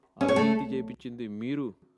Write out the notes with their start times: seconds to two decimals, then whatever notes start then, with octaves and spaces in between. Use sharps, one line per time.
0.21 C#4
0.28 C#5
0.36 A3